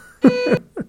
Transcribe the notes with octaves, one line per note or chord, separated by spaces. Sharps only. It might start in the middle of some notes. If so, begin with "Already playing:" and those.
B4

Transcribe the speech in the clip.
I